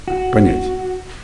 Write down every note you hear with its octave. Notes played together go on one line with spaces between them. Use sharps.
F#4